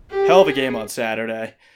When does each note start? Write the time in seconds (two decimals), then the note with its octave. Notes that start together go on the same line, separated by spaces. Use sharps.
0.11 G4
0.45 G#4